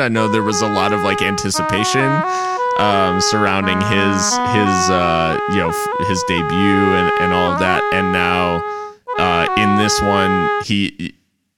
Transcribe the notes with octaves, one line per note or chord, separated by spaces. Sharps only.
B4
G#4
D#4
F#4
D#4
F#4
B4
G#4
G#3
G#3
B3
F#4
F#4
G#4
B4
G#4
B4
B4
G#4
C#4
D#4
F#4
G#4
B4
G#4
F#4
G#4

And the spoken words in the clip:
I know there was a lot of like anticipation um, surrounding his his uh, you know his debut and and all of that, and now uh, in this one he